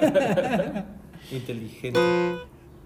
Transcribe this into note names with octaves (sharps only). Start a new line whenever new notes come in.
F3 B4 D#6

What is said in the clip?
inteligente.